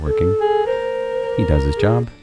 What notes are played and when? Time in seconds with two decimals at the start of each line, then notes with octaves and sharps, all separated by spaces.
0.06 A4
0.41 G#4
0.66 A#4 C5
1.77 G#4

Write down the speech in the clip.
working. He does his job,